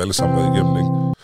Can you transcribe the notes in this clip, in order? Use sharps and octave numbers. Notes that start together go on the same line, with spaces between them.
C3 E3 C4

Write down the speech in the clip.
alle sammen været igennem, ikke?